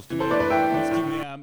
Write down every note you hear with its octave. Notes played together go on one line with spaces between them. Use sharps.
E3
A4 C5
A3 D4 B4 D5
B4 D5
E3 E5 G5
A3 D4
A2